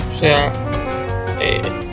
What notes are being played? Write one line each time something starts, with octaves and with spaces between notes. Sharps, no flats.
A#2 A#3
A#2
C4
A2
D4
F#2
C4
G2 A#3
F#2 C4
A2
D4